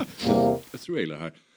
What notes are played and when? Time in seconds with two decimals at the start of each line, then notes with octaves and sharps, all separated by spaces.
0.22 E2 C3 G3 A#3